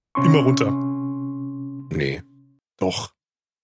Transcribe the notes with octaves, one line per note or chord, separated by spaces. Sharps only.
C3 C#4 C6 C#6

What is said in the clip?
Immer runter. nee. Doch.